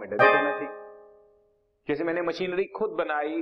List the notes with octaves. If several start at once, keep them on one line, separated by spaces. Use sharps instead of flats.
G#4 C5 D5 D#5 G5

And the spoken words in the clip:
में डेबिट होना चाहिए। जैसे मैंने मशीनरी खुद बनाई,